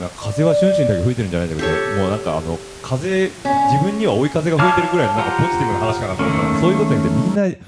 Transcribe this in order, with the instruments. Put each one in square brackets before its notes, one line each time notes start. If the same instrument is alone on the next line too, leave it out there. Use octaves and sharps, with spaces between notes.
[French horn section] D5
[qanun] G4 A4 C#5
[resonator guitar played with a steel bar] C#4
[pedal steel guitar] C#5 F5 A5 D6 F6
F4 G4 C5 F#5 A#5
D#3 A3 A#3 C#4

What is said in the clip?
なんか風はシュンシュンだけ吹いてるんじゃないじゃなくて、もうなんかあの、風、自分には追い風が吹いてるぐらいのなんかポジティブな話かなと思ったら、そういうことじゃなくて、みんな